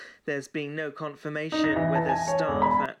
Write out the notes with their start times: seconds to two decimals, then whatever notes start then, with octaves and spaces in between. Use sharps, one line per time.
1.52 D#4
1.64 A#6
1.76 E3
1.95 A5
2.09 G#5
2.28 C#5
2.48 E1
2.62 B5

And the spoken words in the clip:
There's been no confirmation whether staff at